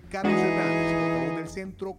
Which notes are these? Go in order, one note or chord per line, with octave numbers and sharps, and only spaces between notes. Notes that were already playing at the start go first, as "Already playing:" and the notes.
E3 G#3 D4 D#4 F#4 G#4